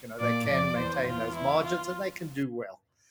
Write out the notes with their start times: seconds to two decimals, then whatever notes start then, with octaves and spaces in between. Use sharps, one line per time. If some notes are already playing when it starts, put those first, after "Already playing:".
0.20 A#2 D5
0.49 F2 D5
0.77 E2 C5
1.06 E2 F4
1.35 E4
1.64 F4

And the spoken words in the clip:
You know, they can maintain those margins and they can do well.